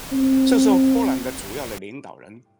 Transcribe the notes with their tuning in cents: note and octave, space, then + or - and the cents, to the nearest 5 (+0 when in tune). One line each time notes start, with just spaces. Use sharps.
C4 +20